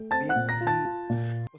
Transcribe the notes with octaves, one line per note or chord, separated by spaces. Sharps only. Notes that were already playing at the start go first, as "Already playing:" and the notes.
Already playing: A3
C4 A5 A6
F#5 F#6
A#2
A#5 A#6
F4
A5 A6
F4
A#2